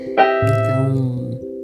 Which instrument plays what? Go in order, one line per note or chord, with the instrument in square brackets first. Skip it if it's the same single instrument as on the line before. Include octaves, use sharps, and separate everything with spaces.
[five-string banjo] G4 D#5 G5 [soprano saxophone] E5
[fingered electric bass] A2 C#4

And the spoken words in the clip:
Então,